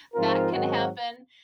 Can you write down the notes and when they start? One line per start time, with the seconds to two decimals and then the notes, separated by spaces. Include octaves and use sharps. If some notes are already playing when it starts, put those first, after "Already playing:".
0.13 G#2 F3 C4 F4 A#4
0.51 G#2 D#3 F#3 C4 F#4